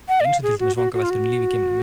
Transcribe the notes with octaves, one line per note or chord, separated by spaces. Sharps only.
F#5
D5
F5
G#4
F#4
F#4
F#4
F4
F#4